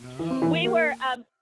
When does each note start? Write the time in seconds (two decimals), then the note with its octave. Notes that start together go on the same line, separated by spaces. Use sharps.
0.19 E3
0.31 C4
0.42 E3
0.53 A#3
0.64 A#3